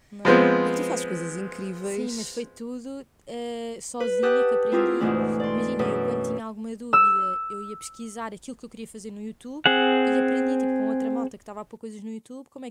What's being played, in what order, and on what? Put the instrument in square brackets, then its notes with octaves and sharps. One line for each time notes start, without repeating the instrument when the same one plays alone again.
[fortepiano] F3 G#3 B3 C4
[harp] B4
G4 F#5 A5 D#6 F#6
C4 E4 F4 G4 G#4 A#4
D2 G#2 B2 E3 A3 D4
D5 C6
F#2 B2 E3
E6
[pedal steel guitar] C4 G#4 F#5